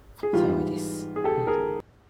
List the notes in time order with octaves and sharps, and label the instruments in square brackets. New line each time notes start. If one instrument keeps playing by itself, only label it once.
[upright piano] G#4
G#2 E3 G3 F4 G4
G#4
G4 A4
G#4 A#4